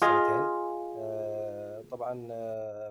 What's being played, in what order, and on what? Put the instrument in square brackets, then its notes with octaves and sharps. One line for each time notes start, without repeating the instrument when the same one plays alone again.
[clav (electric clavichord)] F4 G#4 D#5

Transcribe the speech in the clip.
سنتين. طبعا آه،